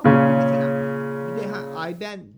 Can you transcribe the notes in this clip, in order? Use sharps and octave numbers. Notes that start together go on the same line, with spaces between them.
A#2 C#3 C#4